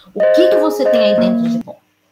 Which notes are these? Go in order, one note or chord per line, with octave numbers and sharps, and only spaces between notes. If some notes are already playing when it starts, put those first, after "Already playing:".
C5 D#5
G#4
C5 D#5
A#3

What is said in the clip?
O que, que você tem aí dentro de bom?